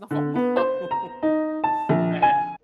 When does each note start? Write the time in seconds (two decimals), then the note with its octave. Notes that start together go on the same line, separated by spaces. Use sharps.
0.11 D3
0.36 B3
0.57 C5
0.91 A#5
1.23 D#4
1.64 A5
1.89 A#1
2.22 G#5